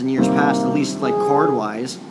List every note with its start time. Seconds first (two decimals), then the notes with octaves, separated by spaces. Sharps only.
0.18 C3 D#3 G3 A#3 C4
1.01 G#4